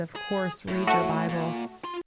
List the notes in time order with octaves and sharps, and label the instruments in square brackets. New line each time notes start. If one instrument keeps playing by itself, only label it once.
[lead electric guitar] G#4
A2
[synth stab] A3 F#4
[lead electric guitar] A#2
F4 C6